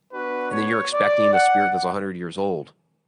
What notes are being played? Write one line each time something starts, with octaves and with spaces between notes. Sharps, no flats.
B3 D4 F#4 B4
C#5
D5
F#5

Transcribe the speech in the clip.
And then you're expecting a spirit that's 100 years old